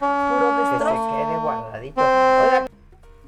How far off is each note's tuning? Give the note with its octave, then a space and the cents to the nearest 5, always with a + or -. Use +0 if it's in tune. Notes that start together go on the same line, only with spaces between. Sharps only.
C#4 +35
A3 +40
C4 -5